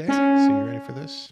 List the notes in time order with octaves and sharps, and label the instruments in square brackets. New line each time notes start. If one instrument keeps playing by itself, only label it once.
[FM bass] C#4